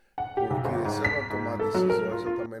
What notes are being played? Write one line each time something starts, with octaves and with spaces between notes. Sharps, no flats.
F#5
G4
B1
G1
G#2
B6
G#2
A4
F#3
A#4
F4
F4